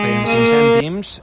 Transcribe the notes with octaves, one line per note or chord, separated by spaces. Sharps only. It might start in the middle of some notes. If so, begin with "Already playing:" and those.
Already playing: G#3
A#3